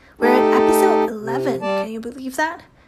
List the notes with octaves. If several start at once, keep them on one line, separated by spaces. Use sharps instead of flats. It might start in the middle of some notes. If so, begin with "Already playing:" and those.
A3 D#4 G4 A4
C3
G3 D5 A5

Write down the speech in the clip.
We're at episode 11. Can you believe that?